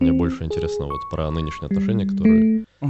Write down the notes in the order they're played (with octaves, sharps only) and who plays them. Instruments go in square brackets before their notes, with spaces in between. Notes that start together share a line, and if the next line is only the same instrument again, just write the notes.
[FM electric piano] C4
G#4
C#6
G3
A3